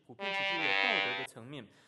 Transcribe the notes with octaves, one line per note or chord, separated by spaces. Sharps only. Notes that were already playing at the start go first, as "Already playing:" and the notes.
G3
G2